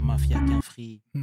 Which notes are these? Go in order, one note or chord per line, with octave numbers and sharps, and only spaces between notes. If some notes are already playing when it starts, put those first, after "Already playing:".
Already playing: C#2
C#4